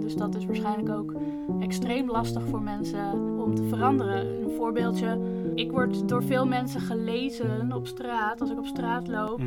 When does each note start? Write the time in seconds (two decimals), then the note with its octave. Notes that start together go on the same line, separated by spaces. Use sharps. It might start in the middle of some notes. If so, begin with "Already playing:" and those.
Already playing: D#3
0.16 F#3
0.49 A3
0.82 D#3
1.15 D4
1.49 F#3
1.82 B3
2.14 A#2
2.47 C#4
2.80 E3
3.13 A3
3.46 A2
3.80 G4
4.12 A#3
4.46 D#4
4.79 F#3
5.11 A#3
5.44 E3
5.77 G3
6.10 C#3
6.44 C#4
6.76 F#3
7.10 A#3
7.43 B2
7.76 F#4
8.09 A#3
8.41 C#4
8.75 F3
9.08 C4